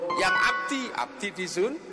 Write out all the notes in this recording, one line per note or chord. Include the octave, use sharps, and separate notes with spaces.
C6
C#6
F#6
B5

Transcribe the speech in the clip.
Yang abdi abdi disun